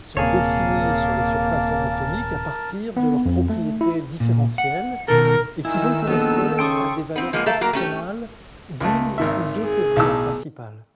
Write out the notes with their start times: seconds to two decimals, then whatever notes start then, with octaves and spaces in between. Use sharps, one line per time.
0.17 D#1 C3 A#3 G#4 A#4 C#5 A5
2.97 B3
3.26 F2
3.50 A3
3.81 E4
4.20 A#2
4.58 F#5
5.08 B2 D#3 A4 A#4
5.65 D#3 E4 G#5 E6
6.07 A#1 B3 A4
6.59 C#3 G5 C6 C#6 D#6
7.16 B3 C4
7.33 F3 G#3 A#3 B3
7.46 A3 A4 A#4 E5 F5
7.61 F#3 A#3 A#4
7.73 A3 C#4 G4
8.80 C#2 A3
9.18 G#1 D#3 E5
9.64 G#4
9.96 B1 A2 E6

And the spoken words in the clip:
sont définis sur les surfaces anatomiques à partir de leurs propriétés différentielles et qui vont correspondre à des valeurs extrémales d'une ou deux courbures principales.